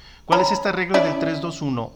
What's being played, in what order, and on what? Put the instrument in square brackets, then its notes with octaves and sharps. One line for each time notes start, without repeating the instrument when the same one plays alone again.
[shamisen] C#5 A#5 B5
C#4 E4 D5